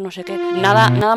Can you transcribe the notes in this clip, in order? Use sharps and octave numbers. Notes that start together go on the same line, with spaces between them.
F4
B2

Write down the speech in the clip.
no sé qué. Nada, nada